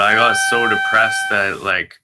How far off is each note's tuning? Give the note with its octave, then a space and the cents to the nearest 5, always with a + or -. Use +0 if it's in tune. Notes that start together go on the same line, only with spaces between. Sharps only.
G5 -20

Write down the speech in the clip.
I got so depressed that like